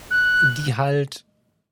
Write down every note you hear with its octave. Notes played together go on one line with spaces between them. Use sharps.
F#6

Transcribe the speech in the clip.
die halt